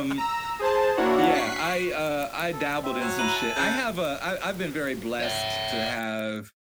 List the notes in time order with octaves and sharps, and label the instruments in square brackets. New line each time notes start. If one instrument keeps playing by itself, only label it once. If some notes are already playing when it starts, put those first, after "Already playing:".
[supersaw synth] A#5 E6
G#4 C5 A5
A#3 D4 E4 F#4 C#5 F#5
C#6 F#6 B6 C7
[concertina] A4
C4 E5
[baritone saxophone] F#3
[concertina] E4 A#5 [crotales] F#6 D#7 F#7
[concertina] E5 G#5 A5
[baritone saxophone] C#3 [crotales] G6 C7
[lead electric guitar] C#5 E5